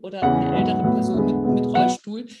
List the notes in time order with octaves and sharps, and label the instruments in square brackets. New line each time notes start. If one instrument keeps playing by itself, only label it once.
[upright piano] E2 C#3 E3 F#5
G#2 F#3 B3
A2 F#3 B3
E2 D3 G#3 B3
B2 G#3 B3
F#3 B3 F#5